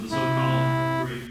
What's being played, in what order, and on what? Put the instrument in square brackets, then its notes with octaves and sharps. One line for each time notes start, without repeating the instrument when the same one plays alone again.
[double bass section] C3 [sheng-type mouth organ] E4